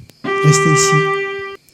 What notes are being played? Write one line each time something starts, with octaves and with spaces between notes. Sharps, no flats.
G4